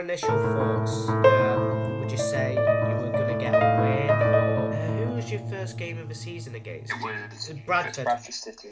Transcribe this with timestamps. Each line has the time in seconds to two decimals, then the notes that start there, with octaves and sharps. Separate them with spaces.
0.23 A4
0.28 A2 A#4
0.44 A2
0.60 A2
0.76 A2
0.92 A2
1.08 A2
1.24 A2 C5
1.39 A2
1.56 A2
1.71 A2
1.87 A2
2.03 A2
2.19 A2 D5
2.35 A2
2.51 A2
2.57 D5
2.66 A2 D#5
2.82 A2
2.98 A2
3.14 A2 D5
3.30 A2
3.46 A2
3.53 D#5
3.61 A2 F5
3.78 A2
3.93 A2
4.09 A2 D#5
4.21 A2 D5
4.33 D#5
4.41 A2
4.57 A2
4.73 A2
4.88 A2
5.04 A#2